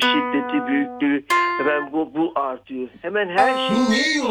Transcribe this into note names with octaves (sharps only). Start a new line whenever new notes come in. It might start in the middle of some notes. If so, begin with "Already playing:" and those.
B3
F4
C4 G5
A#6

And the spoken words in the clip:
şiddeti, büyüklüğü efendim bu bu artıyor. Hemen her şey Bu neye yol